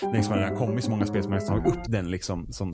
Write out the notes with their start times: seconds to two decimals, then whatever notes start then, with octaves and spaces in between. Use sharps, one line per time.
0.02 G3 G5
0.18 G#2
0.34 G#2 E5
0.50 G3
0.67 G3 C#5
0.83 G#2
1.00 G#2
1.15 G3
1.32 G#3 E5
1.48 E2
1.65 F3 F5